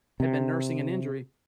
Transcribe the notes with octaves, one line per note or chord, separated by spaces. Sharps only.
C3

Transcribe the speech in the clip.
had been nursing an injury